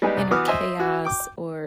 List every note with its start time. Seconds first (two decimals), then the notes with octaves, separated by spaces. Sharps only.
0.02 G3 G#3 B3 D#4 G#4
0.17 C2 D5
0.31 E3 B3 F#4 D6 D#6 F6
0.48 C5 D#5 E5 G#5
0.80 F#4
1.05 G5 D6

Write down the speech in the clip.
inner chaos or